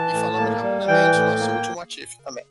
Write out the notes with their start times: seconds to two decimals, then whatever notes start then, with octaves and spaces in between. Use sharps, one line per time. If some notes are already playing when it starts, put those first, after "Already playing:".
Already playing: E3 A5
0.13 A2
0.38 A#3
0.63 G3
0.88 E3 G5
1.13 A2
1.39 A#3